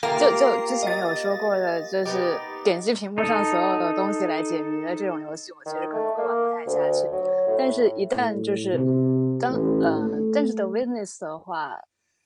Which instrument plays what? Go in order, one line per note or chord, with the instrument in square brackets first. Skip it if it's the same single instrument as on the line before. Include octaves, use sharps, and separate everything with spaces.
[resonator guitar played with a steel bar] A#3 [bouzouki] F4 G4 [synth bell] F5 A#5
[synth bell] D#5 A6
[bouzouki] B3 D#4 G4
[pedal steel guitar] D#4 A4
[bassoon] D#3
A3
A#3
D2
F#3
A2
[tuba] A2
C3
A1
A3